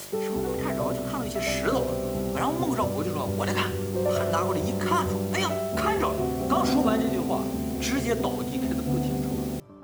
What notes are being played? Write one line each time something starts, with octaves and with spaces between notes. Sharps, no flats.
G3 A4
C2
B4
C2
E5
B2 D5
G3
C2
E5
C2 D5
B2
B4
C5
G3
C2
C2
B2
G2 D5
F#3
G2
F#3
G2
F#3 C5
D5
G2 E5
F#3
G2
F#3
G2
F#3
G3 E5
D2
G4
D2
C3 F#4
G3 C4
B3
D2
C4
B3
D2 A3
C3
G3
D2
D2
C3
G3 B3
D2
C4
D2
C4
D3 B3
G3
D2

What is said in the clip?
什么都没看着，就看到一些石头啊。然后孟兆国就说：“我来看。”他就拿过来一看，说：“哎呀，看着了！”刚说完这句话，直接倒地，开始不停抽搐。